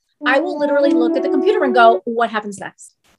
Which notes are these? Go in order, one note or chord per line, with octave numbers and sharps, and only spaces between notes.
D4
D4
E4
F#4